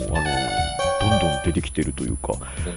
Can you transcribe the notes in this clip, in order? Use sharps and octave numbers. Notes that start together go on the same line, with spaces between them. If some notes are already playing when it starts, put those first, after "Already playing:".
Already playing: D5
A5
F#5
F#5
F#5
C#5 G5
G5
D5 G5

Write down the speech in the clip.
あの、どんどん出てきてるというか、うん